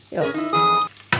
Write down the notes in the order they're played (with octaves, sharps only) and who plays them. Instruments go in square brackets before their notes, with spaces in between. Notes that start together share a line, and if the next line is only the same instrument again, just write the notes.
[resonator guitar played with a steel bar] C#4 G#4 A#4
D#4 E4
[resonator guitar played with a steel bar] F2 E3 G#4 [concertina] D#6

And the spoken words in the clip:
Ja.